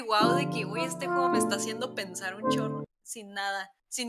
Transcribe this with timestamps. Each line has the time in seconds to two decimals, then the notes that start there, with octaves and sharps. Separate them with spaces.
0.20 D3 F3 B3 D4 F4 G4
0.76 E4
1.04 F4
1.32 B2 A3 D4
2.44 D3 A3 C4 C5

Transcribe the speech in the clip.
guau de que, uy, este juego me está haciendo pensar un chorro, sin nada, sin